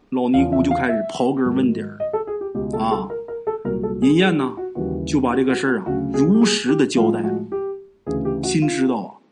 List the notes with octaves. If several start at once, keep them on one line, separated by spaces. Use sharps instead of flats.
E2 C#3 F3 F5
E5
F5
E5
G#2 D#3 F#3
D#5
A4
G#4
G4
C#2 B2 G#3 G4
A4
A4
A#4
A#4
A4
C2 A#2 F#3 A#4
A4
G#4
G#4
G4
F#4
D#2 C#3 E3 G3 F#4
F#4
F#4
F#4
D2 C#3 F#3 F#4
G#4
G4
G#4
G4
A2 F3 G#3 F4
F#4
G4
D2 C#3 E3 G#4
G4
F#4
F4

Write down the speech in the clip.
老尼姑就开始刨根问底儿，啊，银燕呢就把这个事儿啊如实的交代了，心知道啊，